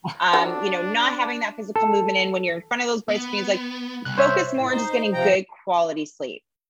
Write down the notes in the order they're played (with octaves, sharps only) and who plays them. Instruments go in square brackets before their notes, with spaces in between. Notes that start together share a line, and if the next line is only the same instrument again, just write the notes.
[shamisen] F#3 A4 [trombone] D4
[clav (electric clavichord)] A4
[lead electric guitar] B3
[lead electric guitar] C2 [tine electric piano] F#6
[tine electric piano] C5 C#5 E5
[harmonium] A2
D#4 C5
C3 F3 G5 A#5